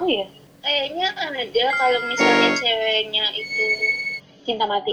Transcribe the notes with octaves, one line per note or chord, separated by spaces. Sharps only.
F6 C7
G1 A3 D#4 A#4 C#5 C#7
C#7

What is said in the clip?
Oh iya. Kayaknya ada kalau misalnya ceweknya itu cinta mati.